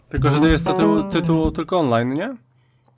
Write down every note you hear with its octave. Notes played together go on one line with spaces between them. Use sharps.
C3
C#3
D3
D#3
E3
F#3
G#3
G3
F3
E3
D#3
D#3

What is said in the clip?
Tylko, że to jest to tytuł, tytuł tylko online, nie?